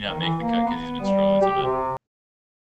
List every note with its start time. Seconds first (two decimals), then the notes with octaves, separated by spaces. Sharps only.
0.08 D#3
0.20 E3
0.41 A#3
0.65 B3
1.01 G3
1.41 G4
1.62 C3